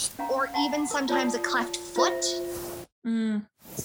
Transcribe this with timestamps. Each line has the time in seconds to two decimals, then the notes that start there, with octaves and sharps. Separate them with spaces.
0.19 C#4 F5 A#5
0.54 F#5 A5 A#5
0.91 A#4
1.08 F4 C#5 D5 A5 D#6
1.96 F4 C5 E5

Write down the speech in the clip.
or even sometimes a cleft foot Mm.